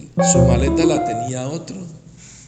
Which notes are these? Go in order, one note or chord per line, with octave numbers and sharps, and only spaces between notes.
F3 C#5 G5
D2 B2 F3 C#5
D2
E4
D#4 F4
F5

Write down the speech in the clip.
su maleta la tenía otro.